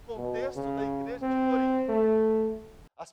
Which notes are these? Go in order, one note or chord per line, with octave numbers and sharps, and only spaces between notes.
B2
C#3
C4
A3